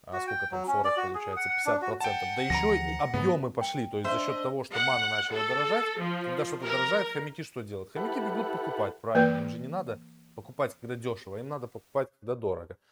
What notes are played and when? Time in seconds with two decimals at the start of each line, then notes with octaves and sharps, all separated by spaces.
0.13 F#4
0.27 G5
0.51 F#3
0.67 C#4
0.84 D5
0.97 F#4
1.14 G#4
1.36 F#5
1.50 F#5
1.66 D4
1.82 F#4
2.00 F#5 G5 A5
2.50 D2 E3 F3 A#5 A#6
3.14 G#2 B3
3.61 G5
4.04 D4 C5 D#5 E5
4.73 F#5
5.33 A4
6.00 F3
6.63 A#4
7.97 E4 G4 A4 B4 F#5
9.15 E3 A#3 B4 G5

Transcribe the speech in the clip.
а сколько там, 40 получается, 50%. Да еще и объемы пошли, то есть за счет того, что мана начала дорожать, когда что-то дорожает, хомяки что делают? Хомяки бегут покупать, правильно, им же не надо покупать, когда дешево, им надо покупать, когда дорого.